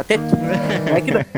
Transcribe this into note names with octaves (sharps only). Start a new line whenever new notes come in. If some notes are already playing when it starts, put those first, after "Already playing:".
D#3 A#3
G3
D#3 E3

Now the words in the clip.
Até tinha. Não é, que não,